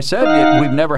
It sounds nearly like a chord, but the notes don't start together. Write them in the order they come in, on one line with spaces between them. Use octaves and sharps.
D#4 F5 F#5